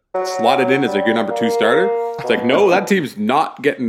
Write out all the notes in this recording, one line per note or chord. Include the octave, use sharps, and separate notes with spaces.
F#3
G3
A#3
B2